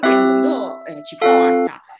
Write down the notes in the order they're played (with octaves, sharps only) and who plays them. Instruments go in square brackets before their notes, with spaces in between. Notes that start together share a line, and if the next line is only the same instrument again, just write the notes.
[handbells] C4 E4 G4 E5
C4 F4 A4 F5